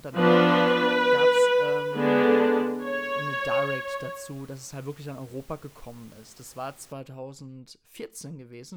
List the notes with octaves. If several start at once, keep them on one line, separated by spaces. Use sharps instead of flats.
F3 B3 D4 B4
D3 G#3 B3 D4
C#5